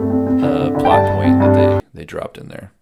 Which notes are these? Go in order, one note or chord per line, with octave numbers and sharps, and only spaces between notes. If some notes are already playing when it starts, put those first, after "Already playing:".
Already playing: G2 A3 C4
C4
C4
D3
D3
D3
G5
G2 A5
G2
C4
G2
G3